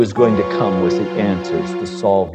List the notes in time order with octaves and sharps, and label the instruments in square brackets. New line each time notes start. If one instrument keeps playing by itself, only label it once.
[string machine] F#3 F4 [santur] B4 C#5 G#5